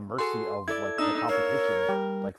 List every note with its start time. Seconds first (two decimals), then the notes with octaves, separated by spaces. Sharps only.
0.18 F#4 G#4 A4 C6
0.68 E4 A4 D5 G#6
0.98 D4 D#4 E6
1.29 A#3 A#4 C#5
1.89 G3